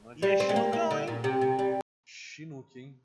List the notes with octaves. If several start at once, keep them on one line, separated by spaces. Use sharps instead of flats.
G3
C4
G#3
A#3
A#3
D3
A#2
C3
C3
G3